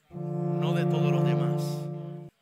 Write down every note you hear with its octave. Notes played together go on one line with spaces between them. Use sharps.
D3 F3